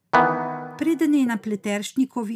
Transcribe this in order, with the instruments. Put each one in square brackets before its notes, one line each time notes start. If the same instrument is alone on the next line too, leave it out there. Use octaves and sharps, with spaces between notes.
[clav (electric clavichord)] D#3 E3 B3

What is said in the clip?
Preden je na pleteršnikovi